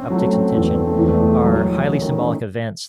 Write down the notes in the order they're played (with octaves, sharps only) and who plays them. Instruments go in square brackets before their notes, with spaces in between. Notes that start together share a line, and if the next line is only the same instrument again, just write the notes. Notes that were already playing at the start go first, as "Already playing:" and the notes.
Already playing: [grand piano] C4 C#4
[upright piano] F#3 [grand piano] A3
[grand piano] C4
[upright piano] E2 [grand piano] C4
[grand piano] A3
C4
[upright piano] E2
[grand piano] A3
G#3
[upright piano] F#3 [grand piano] G#3
[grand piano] E3
[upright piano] C#4
[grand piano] D#3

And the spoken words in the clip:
upticks in tension are highly symbolic events